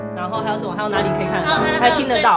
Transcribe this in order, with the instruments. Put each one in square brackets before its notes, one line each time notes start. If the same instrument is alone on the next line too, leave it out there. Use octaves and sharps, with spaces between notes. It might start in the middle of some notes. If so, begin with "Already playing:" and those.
Already playing: [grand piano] A2 G#3 D4
C#3 E3 A3
A4
D2 D3 F#3 E4 G#4
F#4
C#2 B2 G#3 B3 D4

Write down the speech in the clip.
然后还有什么？还有哪里可以看得到？还听得到？